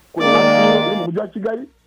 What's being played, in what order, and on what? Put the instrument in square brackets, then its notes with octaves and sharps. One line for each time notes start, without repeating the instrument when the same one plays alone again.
[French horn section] D#3 G#3 A#3 [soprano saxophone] D5